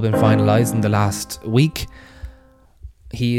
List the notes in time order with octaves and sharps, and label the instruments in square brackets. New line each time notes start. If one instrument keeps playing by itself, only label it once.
[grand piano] G#2 D#3 G#3 [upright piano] C4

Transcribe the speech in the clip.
been finalised in the last week. He